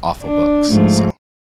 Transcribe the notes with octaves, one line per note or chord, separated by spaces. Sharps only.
D4
G#2 F3 A3